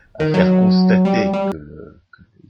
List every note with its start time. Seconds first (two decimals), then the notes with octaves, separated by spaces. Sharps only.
0.20 D#3
0.34 F#3
1.05 G3
1.33 G3